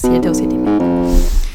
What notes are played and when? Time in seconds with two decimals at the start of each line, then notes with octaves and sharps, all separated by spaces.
0.03 B2
0.22 B1
0.66 G#2
0.80 F2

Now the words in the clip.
7 o 7 y media.